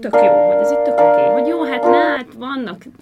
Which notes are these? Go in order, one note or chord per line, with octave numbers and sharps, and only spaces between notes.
D4 A#4 D5 F5
D4 A#4 D5 F5
D4 F4 A#4